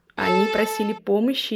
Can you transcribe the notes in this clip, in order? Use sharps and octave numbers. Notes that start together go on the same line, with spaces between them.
A4